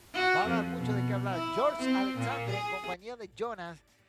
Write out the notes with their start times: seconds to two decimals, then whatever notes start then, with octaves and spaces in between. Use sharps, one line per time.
0.13 F#4
0.45 F2
0.77 B2
1.33 E4
1.79 C4
2.17 A#2
2.49 G#4